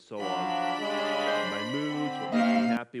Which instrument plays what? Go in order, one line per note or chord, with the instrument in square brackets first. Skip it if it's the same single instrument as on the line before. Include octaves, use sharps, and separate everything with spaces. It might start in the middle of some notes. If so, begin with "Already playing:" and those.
[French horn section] F3 F#3 [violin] D4 B5
[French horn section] C#3 G3 G#3
[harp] C5 D#5
[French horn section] D3 C4
[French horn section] G2 C3 [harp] A#3 D#4 D#5 [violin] F5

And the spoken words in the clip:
so on. My moods, what makes me happy,